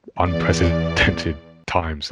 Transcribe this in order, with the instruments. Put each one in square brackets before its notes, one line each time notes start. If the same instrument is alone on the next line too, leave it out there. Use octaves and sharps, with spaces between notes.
[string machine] E2 D5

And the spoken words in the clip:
unprecedented times.